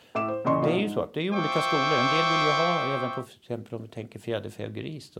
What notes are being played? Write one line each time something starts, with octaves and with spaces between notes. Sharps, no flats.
A2 E5 D6 E7
C5
E2 A#2 C#3 D#5 C6 C#6
A#1 B2 F4
G#2
F4 C5 E5 G5 C#6 D6